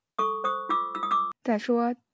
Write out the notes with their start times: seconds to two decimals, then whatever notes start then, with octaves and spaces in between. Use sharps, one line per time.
0.19 A4 C#6 D#6
0.44 C5 C#6 D#6
0.69 F4 D6 E6
0.95 F4 E6
1.03 D#6
1.11 D6 E6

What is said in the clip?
再说